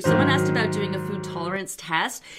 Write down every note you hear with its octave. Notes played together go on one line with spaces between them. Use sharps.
G#2 D#3 F#3 C5